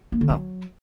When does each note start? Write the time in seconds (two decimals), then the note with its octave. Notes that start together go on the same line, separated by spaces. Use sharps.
0.12 A#3
0.21 D3
0.30 F#3